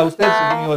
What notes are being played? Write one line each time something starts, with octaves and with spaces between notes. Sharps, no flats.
A3 B3
A#3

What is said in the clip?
a usted si es un hijo